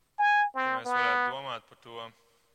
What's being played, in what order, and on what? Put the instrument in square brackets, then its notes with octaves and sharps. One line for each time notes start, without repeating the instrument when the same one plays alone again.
[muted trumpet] G#5
C4
B3